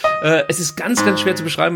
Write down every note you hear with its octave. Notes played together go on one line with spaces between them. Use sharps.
D#5
G#2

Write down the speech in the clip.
Äh, es ist ganz, ganz schwer zu beschreiben,